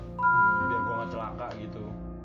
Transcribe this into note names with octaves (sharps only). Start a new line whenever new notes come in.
B5 F6